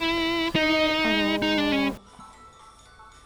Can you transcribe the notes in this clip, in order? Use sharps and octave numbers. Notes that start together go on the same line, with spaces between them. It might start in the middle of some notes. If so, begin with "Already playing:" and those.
Already playing: E4
D#4
D#4
D4
C#4